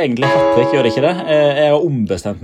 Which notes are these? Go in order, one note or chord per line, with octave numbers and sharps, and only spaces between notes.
E4 G#4 C#5